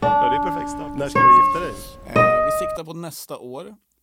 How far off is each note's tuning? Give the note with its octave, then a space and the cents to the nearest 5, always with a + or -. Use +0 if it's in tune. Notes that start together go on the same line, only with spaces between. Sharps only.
D4 -20
C#5 -35
D#5 +5